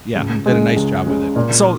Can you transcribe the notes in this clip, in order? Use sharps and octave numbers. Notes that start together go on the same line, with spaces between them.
C#2
C#3 G#3
C#2
C#3 G#3
A#2